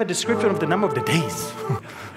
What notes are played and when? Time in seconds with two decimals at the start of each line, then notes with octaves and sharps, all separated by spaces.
0.23 G#2 D#3 G#3 A4
0.35 G4
0.46 G4
0.58 A4
1.16 A#2 G3
1.62 G4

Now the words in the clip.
a description of the number of the days.